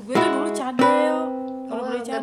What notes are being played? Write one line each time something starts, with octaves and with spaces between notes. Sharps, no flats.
G#3 E4 F#4
C4 B4